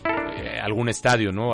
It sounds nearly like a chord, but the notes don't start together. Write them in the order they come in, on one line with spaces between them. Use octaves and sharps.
E4 A4 A#4 D4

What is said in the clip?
eh, algún estadio, ¿no?